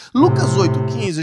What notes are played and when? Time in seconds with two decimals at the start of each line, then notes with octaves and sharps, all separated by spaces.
0.18 A2 C3